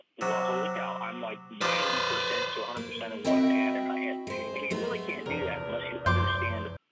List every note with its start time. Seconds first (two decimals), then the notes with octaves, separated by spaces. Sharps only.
0.21 C3 F#3
1.61 F3 D#4 G4 B4 C5
2.77 A#3
3.25 C4 E4 F#4 D#5 E5 G5
4.27 G#3 C5
4.70 G#3 A3 B3
5.26 A#1 E2 C3 A#4
6.06 F#2 F3 C6 D6 G6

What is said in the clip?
well, holy cow! I'm like ninety percent to one hundred percent of what I had in my head, and you really can't do that unless you understand